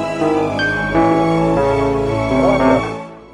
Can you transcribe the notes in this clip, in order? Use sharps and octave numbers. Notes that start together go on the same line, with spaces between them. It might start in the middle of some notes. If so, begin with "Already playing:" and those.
D#3
G6
E3
C#3
C3
C3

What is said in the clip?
4.